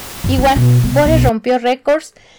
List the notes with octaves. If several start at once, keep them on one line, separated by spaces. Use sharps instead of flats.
F#2
D4
B2
C3
B1